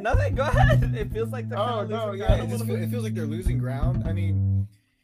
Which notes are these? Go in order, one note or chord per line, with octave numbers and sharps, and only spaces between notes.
G2
A2
B2
D3
C3
B2
B2
A2
A2
B2
B2
A2
G2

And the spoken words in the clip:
nothing. Go ahead. It feels like they're Oh kinda no, losing yeah, ground it just little feel, it feels like they're losing ground. I mean,